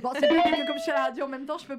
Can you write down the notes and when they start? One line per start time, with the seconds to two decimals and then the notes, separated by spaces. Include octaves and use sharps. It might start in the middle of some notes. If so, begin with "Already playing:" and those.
0.23 D5
0.30 E4
0.38 F5
0.45 D#4
0.52 E5